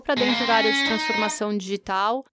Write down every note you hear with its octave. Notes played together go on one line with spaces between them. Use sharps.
G#3
A#3
C4
C#4
D#4